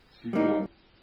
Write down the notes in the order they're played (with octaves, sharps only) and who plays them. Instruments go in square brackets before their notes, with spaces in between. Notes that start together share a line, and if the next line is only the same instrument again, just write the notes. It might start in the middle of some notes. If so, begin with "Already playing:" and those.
[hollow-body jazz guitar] G3 A#3 D#4